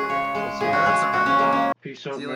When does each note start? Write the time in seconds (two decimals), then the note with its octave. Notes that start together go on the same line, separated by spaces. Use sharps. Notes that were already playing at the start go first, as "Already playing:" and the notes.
Already playing: G#3 C#4 F#4 G#4
0.09 C#3 C#5
0.35 G#3
0.61 C#3 G#4
0.73 F#4
0.86 G#3 G#4
1.13 A#2 F#4
1.26 C#4
1.38 G#3 A#3
1.53 C#4